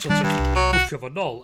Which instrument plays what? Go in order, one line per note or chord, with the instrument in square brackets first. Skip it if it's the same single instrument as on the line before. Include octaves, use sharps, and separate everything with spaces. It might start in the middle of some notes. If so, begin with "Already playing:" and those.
[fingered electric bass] D#3 G3 [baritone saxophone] D4
[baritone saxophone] G2
[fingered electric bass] C2
[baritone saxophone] F#3
F#4